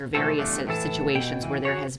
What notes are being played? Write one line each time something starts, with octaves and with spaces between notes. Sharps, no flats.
C3 E3 A3 C4 F4 A4
E2 G2 A3 D4
A2 E3 A4 A5
B2 G5
E3
F#4 G#4 C#5